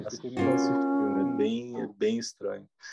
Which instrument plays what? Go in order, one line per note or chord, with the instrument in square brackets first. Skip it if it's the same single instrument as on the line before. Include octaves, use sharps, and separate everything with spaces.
[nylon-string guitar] A#3 F4 F#4 [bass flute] C#4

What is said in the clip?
Esse filme é bem, é bem estranho.